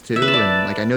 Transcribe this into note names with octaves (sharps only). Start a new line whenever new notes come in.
E5
B4
A5
D5